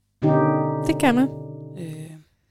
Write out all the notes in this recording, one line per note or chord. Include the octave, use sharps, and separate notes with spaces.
B2 D3 D#3 C#4 D#4 G4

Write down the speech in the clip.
Det kan man. Øh,